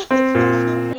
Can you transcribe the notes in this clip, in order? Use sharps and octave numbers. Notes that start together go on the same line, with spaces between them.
C4
A#2